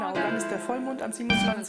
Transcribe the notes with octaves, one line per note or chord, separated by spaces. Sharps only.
F3 G#3 E4 A4 C5
E3 G3 A#3 G5